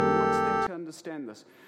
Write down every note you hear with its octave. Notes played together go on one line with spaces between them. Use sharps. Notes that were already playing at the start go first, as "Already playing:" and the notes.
Already playing: F#2 D#3 G3 A#3 G4 A4